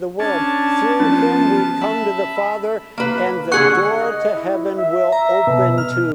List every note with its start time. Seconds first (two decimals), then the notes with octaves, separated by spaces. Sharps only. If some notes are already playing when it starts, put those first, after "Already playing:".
0.20 C#4 D4 A5
1.00 F3 B3 C#4
1.82 E5 B5
2.98 A#3 B4
3.52 D3 G#4 F#5 C#6 F#6 C#7
3.99 D#5
4.35 E4
4.78 E5
5.12 A#5
5.47 B2
5.78 F6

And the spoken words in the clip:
the world. Through Him we come to the Father, and the door to heaven will open to